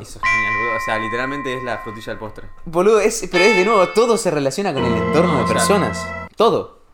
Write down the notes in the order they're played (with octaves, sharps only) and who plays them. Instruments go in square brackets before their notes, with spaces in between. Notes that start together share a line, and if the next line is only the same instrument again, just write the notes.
[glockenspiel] C6 A#6 B6 D7
[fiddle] A4
[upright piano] F1 A#3 F#7 [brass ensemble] F3 [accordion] E5 [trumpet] C6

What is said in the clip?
Eso es genial, boludo. O sea, literalmente es la frutilla del postre. Boludo, es, pero es de nuevo, todo se relaciona con el entorno No, de sea- personas. Todo.